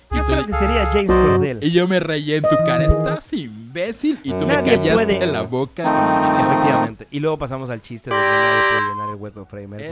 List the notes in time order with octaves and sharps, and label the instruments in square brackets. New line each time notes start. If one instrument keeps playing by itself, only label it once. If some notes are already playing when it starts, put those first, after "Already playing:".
[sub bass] C#2 [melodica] G#4
[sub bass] C#2 [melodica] G#4 A4 F5
[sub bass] B1 [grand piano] F#3 [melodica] C5 D5 D#5
[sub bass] G2
[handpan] D#5
E3
D#3
G#4
[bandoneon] F#2
D#3 F3 A3 C4 D#4
[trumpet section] E4 G5 A#5 [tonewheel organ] G4 D5 [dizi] C6